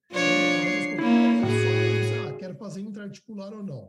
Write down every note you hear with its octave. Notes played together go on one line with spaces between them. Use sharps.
F3 D4 C#5
C7
A#3 C#4 E4
A2 F#4 G#4